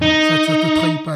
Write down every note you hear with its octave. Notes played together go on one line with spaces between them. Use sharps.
D#4